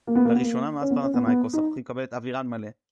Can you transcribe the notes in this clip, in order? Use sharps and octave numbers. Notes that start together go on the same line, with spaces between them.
A#3
B3
A#3
B3
A#3
C#4
B3
C#4
B3
B3
D#4